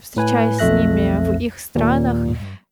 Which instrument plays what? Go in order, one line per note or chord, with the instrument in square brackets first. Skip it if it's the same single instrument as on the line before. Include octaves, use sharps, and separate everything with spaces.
[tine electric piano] A2 B4 G#5
B1 F2 A3 E5 F#6 A#6
D#2 A#2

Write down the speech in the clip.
встречаясь с ними в их странах. Мгм.